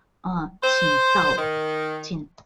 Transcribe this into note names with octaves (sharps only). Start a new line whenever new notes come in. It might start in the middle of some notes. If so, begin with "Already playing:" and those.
C5
D#3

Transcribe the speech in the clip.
呃，请到，请